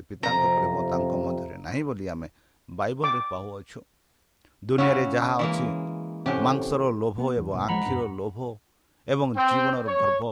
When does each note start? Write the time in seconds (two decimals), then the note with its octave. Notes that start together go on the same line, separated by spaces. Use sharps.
0.23 F2 C3 F3 A#5
3.04 D6
4.78 C#3 C#4 E4 F#4
5.39 E3 G#3 A#3
6.26 A2 C3 C#4 G4 F#5
7.18 B3
7.37 E2
7.51 G#1 B2
7.68 A1 F3 G#3 F#5 A#5 B5
7.86 E2 G2
9.35 C4 G5
9.86 C#5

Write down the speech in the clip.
ପିତାଙ୍କ ପ୍ରେମ ତାଙ୍କ ମଧ୍ୟରେ ନାହିଁ ବୋଲି ଆମେ ବାଇବଲରେ ପାଉଅଛୁ। ଦୁନିଆରେ ଯାହା ଅଛି ମାଂସର ଲୋଭ ଏବଂ ଆଖିର ଲୋଭ ଏବଂ ଜୀବନର ଗର୍ଭ